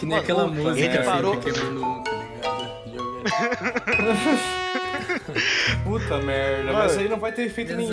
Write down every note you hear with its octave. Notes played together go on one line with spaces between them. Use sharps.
G4
A#4
G4
A5
A4 A#5 F#6 C#7
B4 E5 G5 A#5 D#6
F#7
C#6
E5 F5 A5 C#6
F#4 D#7
D#2 A#2
G#4
A6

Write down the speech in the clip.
Que nem Mano, aquela música Ele assim, parou. fica queimando um, tá ligado? Ouviu? Puta merda, Mano. mas aí não vai ter efeito nenhum.